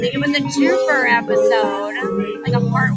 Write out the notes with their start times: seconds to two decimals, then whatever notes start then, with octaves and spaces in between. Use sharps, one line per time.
0.21 D4 C6
0.45 A#5
0.57 G#4 C5
0.69 G5
0.93 D4 G#5
1.28 G#4 C5
1.63 D4 A#5
1.98 G4 A#4
2.34 D4